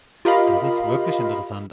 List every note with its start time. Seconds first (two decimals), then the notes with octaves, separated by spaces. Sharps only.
0.25 F4 G4 A#4 D#5 F5 B5